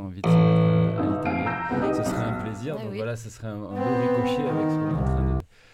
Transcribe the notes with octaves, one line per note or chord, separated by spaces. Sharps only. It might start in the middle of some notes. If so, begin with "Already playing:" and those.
A1
G1 D#4 E6
F2 F5 D7
A#5 E6 G6 A#6
G1 C2 B3 F#5
D#4 G4 D#5
B1
B3 C4
D#3
C2